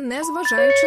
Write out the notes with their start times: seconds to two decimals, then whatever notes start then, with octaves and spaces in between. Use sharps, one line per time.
0.22 B5
0.45 A6
0.58 C#5
0.70 C#7